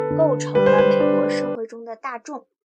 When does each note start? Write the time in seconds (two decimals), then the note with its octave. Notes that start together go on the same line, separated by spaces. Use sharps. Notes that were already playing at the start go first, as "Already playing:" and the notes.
Already playing: D3 B3 A4 B4
0.10 D3
0.55 G3 B4
0.66 C5
0.78 B4
1.00 D4